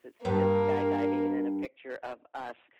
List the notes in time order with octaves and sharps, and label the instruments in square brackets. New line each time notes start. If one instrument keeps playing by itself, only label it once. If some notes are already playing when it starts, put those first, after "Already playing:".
[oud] G2 [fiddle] A#3